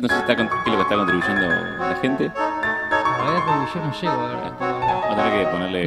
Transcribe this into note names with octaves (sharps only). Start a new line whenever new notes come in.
G#3 C#4 F#4 A4 G#6
E3 G#6
C#6
G#3 C#4 F#4 A4 C6
C#6
G#3 D#6
G#6
C4 F#4 C#5 A6
G#6
G#3 G#6
C4 F#4 C#5
A3
D#4 A4 C#5
A3 A6
D#4 A4 C#5 G#6
C#6
G#3 C6
C#6
C6
D#4 A4 A5
G#3
D#4 A4
F#3
C4 F#4 C#5
A5
F#3 G#5
D#5
C4 F#4 C#5 D#5
D#5
D#3 D#5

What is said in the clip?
no sé si está qué es lo que está contribuyendo la gente. A ver, uy, yo no llego a ver tampoco acá. Vamos a tener que ponerle...